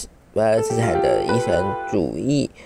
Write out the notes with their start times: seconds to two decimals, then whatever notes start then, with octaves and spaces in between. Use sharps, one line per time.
0.58 A4
0.70 G4
0.82 F4
0.95 G4
1.29 B4